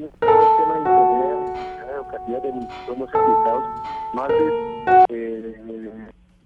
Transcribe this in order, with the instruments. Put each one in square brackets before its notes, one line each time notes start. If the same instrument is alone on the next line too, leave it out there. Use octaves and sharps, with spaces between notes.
[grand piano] A#4
A4
F#4
A4
A#4
F#4